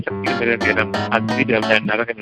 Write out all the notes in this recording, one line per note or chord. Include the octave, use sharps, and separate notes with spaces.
G2
G2 G3 A#3 C#4 F4 G#4
F#2 D4 F4 A4
G2
G#2 E3 G3 B3 D#4
A2
D#4 F#4 B4
F#3 A3 C#4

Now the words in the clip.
சக்திகள் நிறைந்த இடம் அது வீடு அல்ல நரகம்